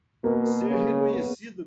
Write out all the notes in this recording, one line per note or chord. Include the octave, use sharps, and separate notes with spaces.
B2 A#3
C#3
B3